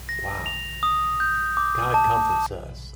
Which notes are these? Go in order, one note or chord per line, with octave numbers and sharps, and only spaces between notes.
A#6
F7
D#6
G6
D6
A5
A5